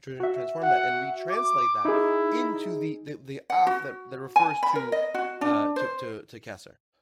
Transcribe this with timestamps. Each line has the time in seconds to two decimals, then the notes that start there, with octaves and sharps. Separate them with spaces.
0.20 F#4 E5
0.63 F#5
1.30 D6
1.85 D#4 E4 G#4
3.50 F#5
3.67 F#4
4.36 G#5
4.63 B5
4.75 A#4
4.92 D#5
5.14 F#4
5.41 D4
5.76 C5